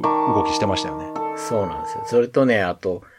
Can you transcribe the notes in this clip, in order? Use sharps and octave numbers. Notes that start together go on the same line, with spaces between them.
D#3 A5 C#6 D6
A4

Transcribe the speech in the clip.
動きしてましたよね。そうなんですよ。それとね、あと、